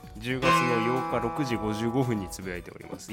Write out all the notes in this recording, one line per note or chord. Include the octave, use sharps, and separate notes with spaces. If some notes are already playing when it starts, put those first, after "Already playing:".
E3 C5